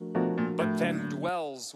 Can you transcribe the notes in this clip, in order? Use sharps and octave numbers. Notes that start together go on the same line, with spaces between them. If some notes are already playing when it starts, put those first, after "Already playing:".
Already playing: F3 A3 D4 F#4 A#4
B2 F3 A3 D4 F#4 A#4
A#2
A2
D3 F#3 A#3 D4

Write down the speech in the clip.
but then dwells